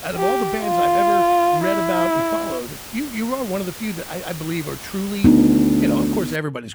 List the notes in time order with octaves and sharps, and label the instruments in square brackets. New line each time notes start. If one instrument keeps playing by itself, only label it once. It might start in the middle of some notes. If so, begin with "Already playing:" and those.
[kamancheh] G4
F4
E4
[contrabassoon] D2 [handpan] B3 D#4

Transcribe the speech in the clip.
out of all the bands I've ever read about and followed, you you are one of the few that I, I believe are truly, you know, of course everybody's